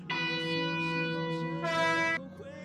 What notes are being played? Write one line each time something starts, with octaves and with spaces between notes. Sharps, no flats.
E3 B4
E4